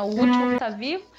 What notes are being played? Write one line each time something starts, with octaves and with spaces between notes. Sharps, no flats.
B3